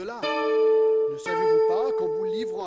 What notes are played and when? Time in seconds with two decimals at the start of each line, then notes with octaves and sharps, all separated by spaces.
0.22 D#4 A4 D5
1.26 A4